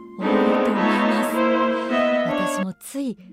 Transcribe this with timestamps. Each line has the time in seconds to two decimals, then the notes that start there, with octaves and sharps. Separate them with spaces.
0.22 G#3 A3 B3 C4 D4 D#4
0.74 B3 D#4 F4 C#5 E5 A5
1.30 A#3 E4 C5
1.90 B3 D#5 E5
2.26 D4 C#5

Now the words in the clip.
多いと思います。私もつい